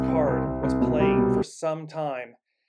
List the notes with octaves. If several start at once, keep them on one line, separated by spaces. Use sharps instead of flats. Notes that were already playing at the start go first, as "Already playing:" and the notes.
Already playing: C2
C4
C2
C2
C2
B2
G3
B2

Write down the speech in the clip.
card was playing for some time.